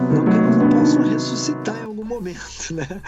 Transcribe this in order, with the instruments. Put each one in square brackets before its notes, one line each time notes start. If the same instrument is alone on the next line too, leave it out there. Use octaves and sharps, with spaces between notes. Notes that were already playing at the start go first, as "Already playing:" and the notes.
Already playing: [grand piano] C3 F#3 B3
D#3
[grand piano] F#3 [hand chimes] A3
[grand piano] C3 [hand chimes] A#3
[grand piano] B3 [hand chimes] D4
[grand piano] D#3 [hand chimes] D#4